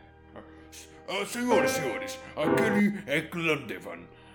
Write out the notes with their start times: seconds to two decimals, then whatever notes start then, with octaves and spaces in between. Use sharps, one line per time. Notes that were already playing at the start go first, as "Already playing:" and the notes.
1.51 C4
2.43 C3 E3